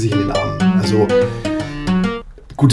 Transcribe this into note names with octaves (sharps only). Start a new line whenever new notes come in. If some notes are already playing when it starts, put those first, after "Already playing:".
D4
D5
F#3
F3
B3
A#2
D#4
D3
F#3
A#3